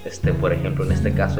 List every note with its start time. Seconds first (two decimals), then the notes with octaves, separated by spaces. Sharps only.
0.23 E2 C#3 E3
0.89 E2 C#3 F#3
1.01 A3
1.13 F#3